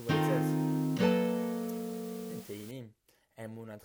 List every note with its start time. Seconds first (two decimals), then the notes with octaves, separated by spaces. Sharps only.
0.09 D#3 C4 D#4 F4 A4
0.99 F#3 A#3 A4 B4 D#5 A5